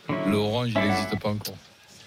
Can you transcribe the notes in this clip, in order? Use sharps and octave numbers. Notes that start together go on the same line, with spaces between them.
D3 F#3 C#4 E4
C#4 E4 A4 D5 E5
F#5